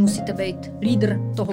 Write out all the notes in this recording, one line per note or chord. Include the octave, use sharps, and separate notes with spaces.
F2 C#3 F#3 D#5
F5
D#5
A#2 G#3 C4 C5
A#4